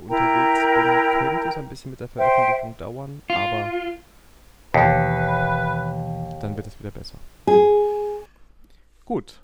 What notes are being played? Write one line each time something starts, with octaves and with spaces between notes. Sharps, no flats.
E4 A#4 G5 A#5
C5 E5 G5
F4
D#2 B2 E3 B4
G#4